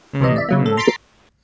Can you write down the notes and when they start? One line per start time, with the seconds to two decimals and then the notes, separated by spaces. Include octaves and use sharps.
0.21 C#2 C3 E3 D#5
0.36 D5 E5
0.49 C#3 F#3 A#3
0.66 A4
0.77 A#5 C6 A6 B6 C7 D7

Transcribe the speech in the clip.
Mm, mm.